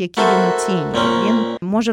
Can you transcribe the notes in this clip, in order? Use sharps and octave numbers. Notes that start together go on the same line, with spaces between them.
E4 F#4 A4 A#4 C5
A#2 C4 C#4 A#4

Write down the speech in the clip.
які він оцінює. Він може